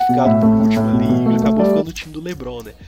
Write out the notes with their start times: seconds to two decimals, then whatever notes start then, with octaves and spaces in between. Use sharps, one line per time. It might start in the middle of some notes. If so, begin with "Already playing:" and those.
Already playing: F#5
0.09 B2
0.25 A2 E5
0.42 A3
0.60 A2
0.77 A2
0.93 B2
1.09 B2
1.26 A3
1.43 A3
1.59 G3 D5